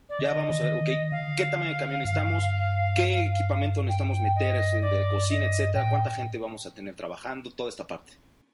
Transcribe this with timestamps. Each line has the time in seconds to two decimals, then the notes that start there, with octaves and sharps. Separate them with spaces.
0.09 D5
0.19 D3 D#5
0.50 D#3
0.81 D#3
1.12 D3 F5
2.04 G2
3.89 G5
4.36 D#5
4.82 D5
5.29 D#5
5.74 A2 G5